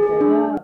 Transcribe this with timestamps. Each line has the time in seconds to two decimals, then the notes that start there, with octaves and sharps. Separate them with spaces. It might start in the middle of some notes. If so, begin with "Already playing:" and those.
Already playing: G#4
0.21 D4